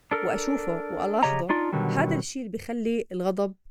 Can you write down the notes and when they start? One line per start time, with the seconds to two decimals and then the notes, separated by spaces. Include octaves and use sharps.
0.11 D4 A4 A#4
1.23 C#3 G4 C#5 D#5 A#5
1.49 D4 D#4 F4 D5
1.72 B2 D3 D#3 F#3 G3